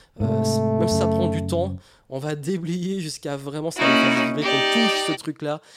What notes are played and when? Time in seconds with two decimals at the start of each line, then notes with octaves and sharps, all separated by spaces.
0.20 G#2 C3 A3
0.91 F#2 C#3
3.77 A#3 C#4 D#4 E4 F#4
4.43 D#4 G4 D5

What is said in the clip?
Euh, même si ça prend du temps, on va déblayer jusqu'à vraiment ça vous fasse vibrer, qu'on touche ce truc-là